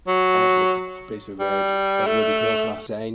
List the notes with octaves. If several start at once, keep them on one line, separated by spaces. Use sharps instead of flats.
F#3
G3
A3